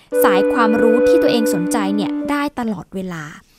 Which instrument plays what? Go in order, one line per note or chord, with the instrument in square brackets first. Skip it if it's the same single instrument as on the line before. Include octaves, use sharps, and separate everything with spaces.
[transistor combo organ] D4 [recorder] B4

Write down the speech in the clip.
สายความรู้ที่ตัวเองสนใจเนี่ยได้ตลอดเวลา